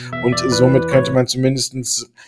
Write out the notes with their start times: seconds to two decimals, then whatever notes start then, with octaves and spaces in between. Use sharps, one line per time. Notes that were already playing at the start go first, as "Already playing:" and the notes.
Already playing: B2
0.12 E2 E5
0.32 D5
0.52 E3 B4
0.91 A2 C#5